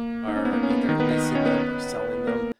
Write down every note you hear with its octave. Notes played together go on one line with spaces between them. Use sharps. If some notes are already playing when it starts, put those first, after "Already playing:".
Already playing: A#3
D#4
C#4
B3
A#3
C#4
B3
D#3 D#4
B3 B4
D#4 D#5
C#4 C#5
B3 B4
A#3 A#4